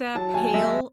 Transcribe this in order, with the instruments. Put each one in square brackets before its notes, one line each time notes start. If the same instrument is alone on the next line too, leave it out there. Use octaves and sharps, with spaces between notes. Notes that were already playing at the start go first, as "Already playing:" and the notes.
[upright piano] F#3 A5
D#2 G#5
G#3 E5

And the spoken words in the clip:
uh, pale